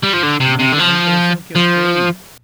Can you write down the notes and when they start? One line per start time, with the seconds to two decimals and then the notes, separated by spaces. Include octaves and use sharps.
0.03 G3
0.13 F3
0.23 D3
0.41 C3
0.60 C3
0.73 D3
0.79 F3
1.55 F3